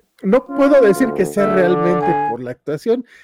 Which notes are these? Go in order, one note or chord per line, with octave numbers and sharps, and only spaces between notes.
C#4 F4
D2
D3 E5
D5
G#5